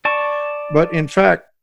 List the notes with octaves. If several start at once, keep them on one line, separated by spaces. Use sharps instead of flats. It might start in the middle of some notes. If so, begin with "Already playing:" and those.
D5 A5 C#6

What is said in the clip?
But in fact,